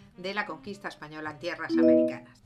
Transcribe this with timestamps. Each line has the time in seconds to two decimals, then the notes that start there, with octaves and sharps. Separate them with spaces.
1.69 E4
1.74 B3
1.78 B4
1.83 D#5